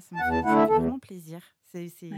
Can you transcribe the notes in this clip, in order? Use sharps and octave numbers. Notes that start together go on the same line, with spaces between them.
A5
E2 F#5
A5
D3 A3 E4 F#5
E5
E2 A4